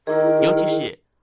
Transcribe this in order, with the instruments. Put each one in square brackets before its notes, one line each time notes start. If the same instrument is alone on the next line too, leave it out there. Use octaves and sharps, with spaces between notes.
[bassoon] D#3 [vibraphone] E4 G#4 [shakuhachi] A#4